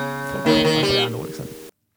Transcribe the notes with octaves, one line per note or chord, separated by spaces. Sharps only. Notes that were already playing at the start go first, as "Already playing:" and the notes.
Already playing: C#3 B3
D#3 A#3 D#4 A#4 C#5
D#3
G3